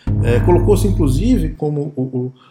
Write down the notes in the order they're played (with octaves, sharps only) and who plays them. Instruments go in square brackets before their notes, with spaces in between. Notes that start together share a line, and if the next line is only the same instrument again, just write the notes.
[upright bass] F#1 [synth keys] G#2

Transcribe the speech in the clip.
eh, colocou-se inclusive como